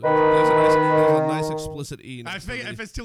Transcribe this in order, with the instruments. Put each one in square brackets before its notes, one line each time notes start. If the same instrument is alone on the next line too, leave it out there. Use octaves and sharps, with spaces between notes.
[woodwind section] D#3 [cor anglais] B4